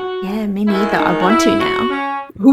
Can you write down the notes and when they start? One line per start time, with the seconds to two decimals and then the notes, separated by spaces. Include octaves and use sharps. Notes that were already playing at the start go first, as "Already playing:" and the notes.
Already playing: F#4
0.68 F#2 D#3 G#3 E4
0.92 E4
0.98 D#4
1.21 F#4
1.29 E4
1.60 F#4
1.90 C#4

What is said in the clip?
Yeah, me neither. I want to now. Who